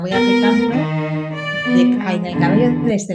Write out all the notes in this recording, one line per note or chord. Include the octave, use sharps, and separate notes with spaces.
B3 A#4
D#3 D#4
D5
B3
G#3
E2 D3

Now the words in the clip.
voy aplicando de, en el cabello desde